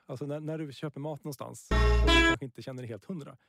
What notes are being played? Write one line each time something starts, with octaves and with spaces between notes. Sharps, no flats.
A#1 G#3
E4